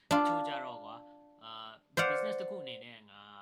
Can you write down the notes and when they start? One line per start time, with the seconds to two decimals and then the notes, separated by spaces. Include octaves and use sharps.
0.11 D4 F4
1.97 C5 D5 F5 F#5